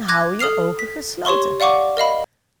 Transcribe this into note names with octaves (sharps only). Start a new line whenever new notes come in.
D6 F#6 G#6 A#6
A4 D#6 F6 C7 F7
B6
G4 C#5 C6 C#6 G7
D5 F5 F#5 C#6 D6
A#4 D#5 F5 B5